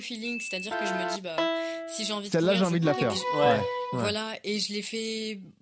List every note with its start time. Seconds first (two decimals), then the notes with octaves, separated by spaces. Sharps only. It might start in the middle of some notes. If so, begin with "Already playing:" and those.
0.24 E7
0.71 E4 F4 A4 G6
1.38 E4
2.84 F#4
3.17 B4
3.60 B4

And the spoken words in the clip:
feeling. C'est-à-dire que je me dis, bah, si j'ai envie de Celle-là, j'ai je envie de la faire. que je- Ouais. Ouais. Voilà, et je l'ai fait